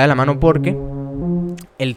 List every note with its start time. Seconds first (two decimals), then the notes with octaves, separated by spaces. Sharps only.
0.11 C3
0.48 C#3
1.22 F3